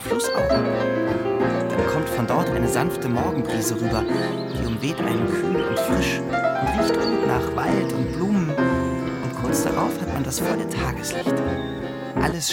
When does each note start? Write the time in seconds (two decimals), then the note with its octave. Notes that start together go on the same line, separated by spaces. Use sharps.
0.10 A#4
0.24 C5
0.37 C#5
0.49 A#2 G#3 C4 E5
0.65 C#5
0.80 C5
0.95 E4
1.10 F4
1.25 G4
1.40 A#2 F3 G#3 C4 G#4
1.54 C#5
1.70 C5
1.78 A#4
1.84 C5
2.30 E2 C3 F3 A#3 C#4 C#5
2.40 C5
2.52 F4
2.63 G4
2.75 F4
3.19 G#2 E3 A#3 E4
3.54 E4
3.64 F4
3.97 F4
4.08 C3 F3 G#3 E4
4.98 F2 E3 G3 A#3 E4
5.10 F4
5.21 F4
5.32 F4
5.43 G4
5.54 A#4
5.66 C5
5.77 E5
5.88 C3 F3 A#3 C#4
6.33 F5
6.44 E5
6.55 G5
6.66 G#5
6.78 E2 E3 G#3 E5
6.89 A#4
7.00 G#4
7.12 G4
7.23 A#4
7.67 C3 E3 A#3
8.49 C#5
8.58 E2 C3 F3 C4 C5
9.47 G2 E3 A#3 C#4
10.37 E2 E3 G3 A#3
11.26 C3 E3 G#3 C#4 C#5
12.16 C3 F3 G#3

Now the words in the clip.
Fluss auch. Dann kommt von dort eine sanfte Morgenbrise rüber, die umweht einen kühl und frisch und riecht gut nach Wald und Blumen und kurz darauf hat man das volle Tageslicht. Alles